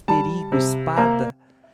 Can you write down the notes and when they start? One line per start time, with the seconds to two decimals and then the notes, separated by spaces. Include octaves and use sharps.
0.08 G3 A5
0.52 C3
0.97 A#3 A#5